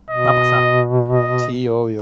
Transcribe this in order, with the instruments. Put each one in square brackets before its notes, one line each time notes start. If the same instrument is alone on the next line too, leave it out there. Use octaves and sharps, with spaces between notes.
[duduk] B2 [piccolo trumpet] D#5
[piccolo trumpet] D#5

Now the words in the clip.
va a pasar. Sí, obvio.